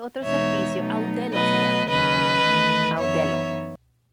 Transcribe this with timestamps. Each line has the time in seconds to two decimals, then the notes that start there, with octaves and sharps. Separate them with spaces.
0.22 E2 B2 G#3 D#4 C#5 E5
0.78 B2 F#3 A3 D#4
1.33 B2 F#3 A3 B4 D#5
1.88 D#2 C#3 F#3 C#4 B4 D#5
2.44 E2 D#3 A3
2.98 F#2 E3 B3 D#4 C#5 E5